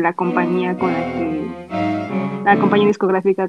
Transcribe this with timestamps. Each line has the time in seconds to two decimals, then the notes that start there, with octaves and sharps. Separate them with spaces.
0.20 F#3 B3 D#4
0.79 E2 B2 C4 F#4 F5
1.22 F3
1.71 G#2 F#3 D#4 E5 F5
2.08 C#3 F#3 G3
2.49 A#2 D3 F3 G3 A3 C4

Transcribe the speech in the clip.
la compañía con la que la compañía discográfica